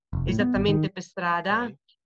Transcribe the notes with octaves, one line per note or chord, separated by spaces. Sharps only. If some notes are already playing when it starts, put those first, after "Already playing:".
F1
A2
B3
G#1
D#3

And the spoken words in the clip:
esattamente per strada, okay